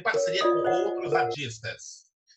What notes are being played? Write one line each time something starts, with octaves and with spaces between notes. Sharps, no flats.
A#4 C#5
F4 D5 D#5 D#6
C5 C#5 D#5 F#5
A#4 F#5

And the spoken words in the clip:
parceria com outros artistas.